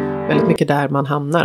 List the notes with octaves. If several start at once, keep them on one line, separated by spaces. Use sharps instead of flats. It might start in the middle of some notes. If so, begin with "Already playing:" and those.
Already playing: E2 D3 G3
A2 G3 A#3